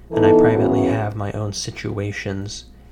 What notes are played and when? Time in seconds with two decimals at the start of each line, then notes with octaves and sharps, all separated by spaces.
0.10 E3 B3 D#4 A4
0.49 F#2 C#3 E3 B3 F#4